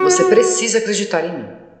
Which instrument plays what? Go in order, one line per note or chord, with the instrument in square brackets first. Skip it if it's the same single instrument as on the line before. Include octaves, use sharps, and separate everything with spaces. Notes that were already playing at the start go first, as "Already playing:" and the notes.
Already playing: [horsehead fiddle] F#4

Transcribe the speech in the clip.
Você precisa acreditar em mim.